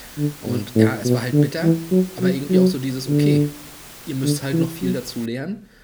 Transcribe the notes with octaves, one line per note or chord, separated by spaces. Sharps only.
D3
B2
A2
B2
D3
E3
F#3
F#3
F#3
D3
D3
E3
F#3